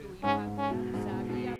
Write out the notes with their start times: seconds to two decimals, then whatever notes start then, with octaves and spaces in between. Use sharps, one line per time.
0.24 G#2 C#4
0.47 G#2
0.58 C#4
0.71 B2
0.94 G#2
1.11 B2
1.29 B2